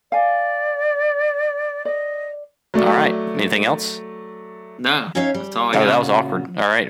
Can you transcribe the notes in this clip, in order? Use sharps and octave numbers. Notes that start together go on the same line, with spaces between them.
D5 F5 G#5
D5 D#5
F#3 A3 D5
C#4 D#4 C#5 E5 F5
G3
A#2 C#3 F4 F#4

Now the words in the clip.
All right. Anything else? No, that's all I oh, got. that was awkward. All right.